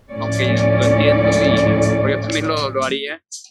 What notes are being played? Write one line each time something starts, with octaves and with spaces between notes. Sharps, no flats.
D2 A2 F3 C#4 C#5 D5